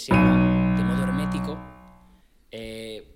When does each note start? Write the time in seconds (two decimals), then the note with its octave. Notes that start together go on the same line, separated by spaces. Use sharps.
0.11 B1 D#7